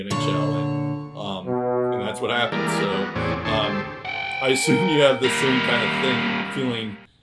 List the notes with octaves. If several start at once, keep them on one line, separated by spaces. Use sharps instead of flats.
A#2 D3 C#5
B2
A3
E3 G3 G#3 A#3 A#4 D5
B3 F#4
E2 A2 C4 G#4 C#5 D5
D2 A2 G#4 C#5 A5 C6
G4 A4 C5
F#5 G5
A#4
G3 A#3